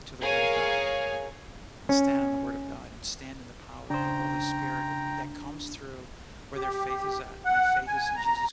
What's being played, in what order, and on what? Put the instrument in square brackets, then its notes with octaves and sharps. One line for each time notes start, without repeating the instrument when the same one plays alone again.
[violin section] G#4 A#4 C#5 F5 G#5
[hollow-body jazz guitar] C#4
[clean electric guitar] C#3 C5 [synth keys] D4 [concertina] G5 A#5
[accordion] G4
F#5
G#5
A#5